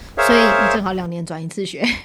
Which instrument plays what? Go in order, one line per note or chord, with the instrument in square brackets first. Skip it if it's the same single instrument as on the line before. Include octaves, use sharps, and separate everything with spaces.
[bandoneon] G#4 A#4 C5 C#5 E5 F5